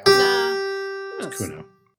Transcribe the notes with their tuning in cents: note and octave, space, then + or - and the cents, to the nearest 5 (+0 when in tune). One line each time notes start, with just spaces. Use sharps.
G4 -5